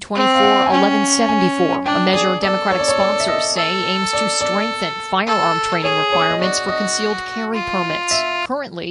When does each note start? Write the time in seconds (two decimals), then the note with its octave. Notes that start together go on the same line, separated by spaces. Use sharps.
0.15 C4
0.35 F5
0.43 F#5
0.66 G#5
0.72 C#4 G5
1.29 G#5
1.85 D4 G5
2.14 G#4 D5
2.42 A4 D5
2.71 C#5
2.80 D5
2.88 C#5
3.00 D5
3.20 E5
3.28 D#5
3.56 A4
4.13 D5
4.41 D5
5.27 A4
5.84 G#4 C#5
6.13 C#5
6.30 D#5
6.41 F#4 D5
6.68 D#5
7.54 F4
8.11 E5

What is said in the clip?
24 1174, a measure Democratic sponsors say aims to strengthen firearm training requirements for concealed carry permits. Currently,